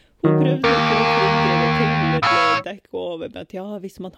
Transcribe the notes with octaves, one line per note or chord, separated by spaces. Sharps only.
D#3 F#3
D#2 A#3 A#4
A2 C#5 F5 B5 E6